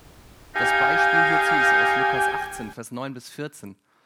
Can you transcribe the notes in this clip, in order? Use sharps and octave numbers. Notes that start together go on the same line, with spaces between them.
D#4 G4 F5 G#5